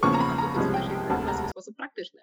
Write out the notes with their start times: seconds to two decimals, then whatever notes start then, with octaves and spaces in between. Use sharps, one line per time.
0.03 E2 C#3 F3 A#3 C#4 C#6
0.14 A#5
0.20 B5
0.38 A#5
0.56 C2 C3 F3 G#3 C#4
0.74 G5
1.10 E1 D2 C3 A5
1.28 A#5